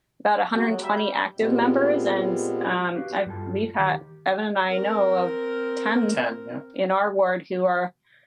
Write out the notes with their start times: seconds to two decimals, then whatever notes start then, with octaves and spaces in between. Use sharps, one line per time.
0.55 G#3 A#3 B3 F#4
0.68 F#3
0.81 G3 E5 G5
0.97 G6
1.38 A#2 G3 G#3 B3 C4
2.95 F#4 G4 B4 F5
3.26 G2 G3 F4 A4 A5
3.79 D#3 G4
4.66 C4 A#4